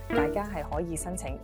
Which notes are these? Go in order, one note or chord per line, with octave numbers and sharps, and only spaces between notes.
A#3 D4 E4 A#4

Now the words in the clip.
大家係可以申請。